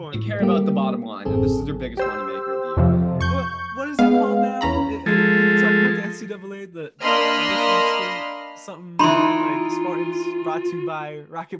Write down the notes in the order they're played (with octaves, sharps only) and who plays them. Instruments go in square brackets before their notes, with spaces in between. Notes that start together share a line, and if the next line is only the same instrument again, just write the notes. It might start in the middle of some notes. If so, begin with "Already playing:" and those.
[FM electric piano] A2
G3 A3 A#3 G4
A1 F#2 C4 G#4 A4
[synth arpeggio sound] G4 C5 E6
F2 C3 F3
C#6 G6
G#3 B3 F5
E2 C#4 A#5 B5
[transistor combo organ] F3 G#3 A4
[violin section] A#3 D4 D#5 B5 C6 F6
[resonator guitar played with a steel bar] E3 D#4 [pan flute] F4 [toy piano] B5 C6